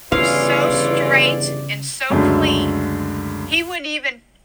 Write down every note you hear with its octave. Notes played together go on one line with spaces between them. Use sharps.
G1 E2 C#3 E3 C#4 F4 D5 F5
C#3
C#2 F#2 D3 A3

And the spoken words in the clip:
was so straight and so clean, he wouldn't even